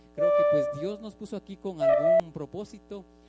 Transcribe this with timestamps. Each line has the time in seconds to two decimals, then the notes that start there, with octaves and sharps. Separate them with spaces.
0.18 D5
1.80 E5
1.89 D5
1.97 E5